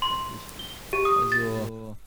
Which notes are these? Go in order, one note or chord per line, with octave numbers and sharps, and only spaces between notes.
C6
G7
G4
D#6
A6